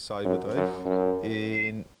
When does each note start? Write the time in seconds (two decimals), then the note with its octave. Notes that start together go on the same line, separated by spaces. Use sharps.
0.25 F#2
0.56 F#2
0.85 F#2